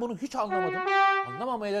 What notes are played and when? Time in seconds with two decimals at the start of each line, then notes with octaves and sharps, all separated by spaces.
0.49 F#4
0.86 G4